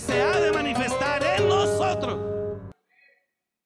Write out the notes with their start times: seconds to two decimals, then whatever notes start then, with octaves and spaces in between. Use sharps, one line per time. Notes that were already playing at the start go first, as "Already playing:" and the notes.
Already playing: F1 D#2 D#3 G3
0.09 A3
0.12 G#3
0.33 G#3
0.53 A#3
0.75 B3
0.91 C4
1.06 C#4
1.21 C#4
1.37 G#1 F#2 D3 G3 G#3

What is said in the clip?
se ha de manifestar en nosotros.